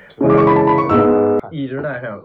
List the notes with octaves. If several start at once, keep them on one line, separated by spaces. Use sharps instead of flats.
C#3 E3 G#3
D6
C#6
B5
A5
B5
C#6
G#2 G#3 B3 E6